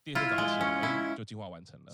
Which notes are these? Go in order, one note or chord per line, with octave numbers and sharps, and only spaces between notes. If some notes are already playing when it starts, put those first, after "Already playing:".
E4 F4
G#3
C#4
E4